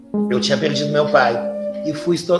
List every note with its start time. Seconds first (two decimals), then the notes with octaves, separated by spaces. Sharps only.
0.14 G#3
0.73 D5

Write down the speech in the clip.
eu tinha perdido meu pai e fui